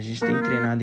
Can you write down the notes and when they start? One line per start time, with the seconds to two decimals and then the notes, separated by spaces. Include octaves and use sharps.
0.21 A#3 F#4 A#4
0.32 D#4
0.42 F4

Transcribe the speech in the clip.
gente tem treinado